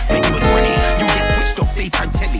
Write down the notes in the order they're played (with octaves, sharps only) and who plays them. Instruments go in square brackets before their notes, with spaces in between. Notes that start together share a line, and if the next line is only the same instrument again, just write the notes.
[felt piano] A1 D2 A2 [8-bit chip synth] D#5
[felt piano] C#2 [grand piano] B3 A4 [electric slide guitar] F4
[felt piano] D#4 [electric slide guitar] G#4